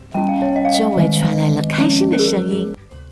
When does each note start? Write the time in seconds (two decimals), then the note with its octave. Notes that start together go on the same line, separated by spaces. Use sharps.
0.14 G3 C#4 G5
0.29 F5
0.42 C#5
0.56 D#5
0.65 F5
0.74 D#5
0.97 D#3 G#3 C4
1.78 F3 G#3 C#4
2.13 A#4
2.19 G#4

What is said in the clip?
周围传来了开心的声音。